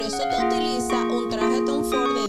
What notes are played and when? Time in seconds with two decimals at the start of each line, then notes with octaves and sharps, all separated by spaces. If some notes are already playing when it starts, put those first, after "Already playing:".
Already playing: C#4 G#4
0.13 F#5
0.22 F5
0.30 F#5
0.38 A#3 F4 G#4
0.90 A#3 F4 G#4 C#6
1.41 A#3 F4 G#4
1.92 C#4 G#4 D#6
2.06 C#6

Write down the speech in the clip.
eso te utiliza un traje Tom Ford de